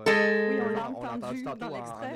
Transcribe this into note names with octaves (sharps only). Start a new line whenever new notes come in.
G#3 A4